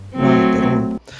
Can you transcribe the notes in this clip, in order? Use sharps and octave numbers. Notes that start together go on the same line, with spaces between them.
F#3 A3 C4